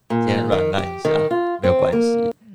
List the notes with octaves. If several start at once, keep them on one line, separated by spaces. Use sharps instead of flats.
A#2
D#3
G4
D#3
F4
C4
A#3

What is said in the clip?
今天软烂一下没有关系。